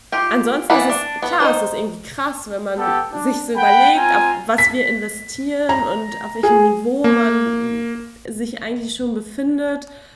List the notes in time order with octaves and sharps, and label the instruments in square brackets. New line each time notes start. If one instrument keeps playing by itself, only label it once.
[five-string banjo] F4 G4
E3 B3 D4 F#5 B5
D4
B3
D#4 B4 C5
[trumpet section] B3 G4 A4
D4
F#5 G5 A5 B5
C4 F4 G#5 A#5
[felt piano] B6
A#5
G#4
[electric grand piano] A#3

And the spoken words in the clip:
ansonsten ist es klar, es ist irgendwie krass, wenn man sich so überlegt, auf was wir investieren und auf welchem Niveau man sich eigentlich schon befindet,